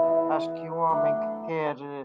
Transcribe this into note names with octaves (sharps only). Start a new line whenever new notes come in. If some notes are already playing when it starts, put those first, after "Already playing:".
Already playing: E3 B3 E4 G#4
F#3 A3 D4